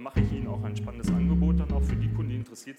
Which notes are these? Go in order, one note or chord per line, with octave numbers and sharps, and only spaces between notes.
A#1 G#2
C#2 F3
C#2
A#1 A2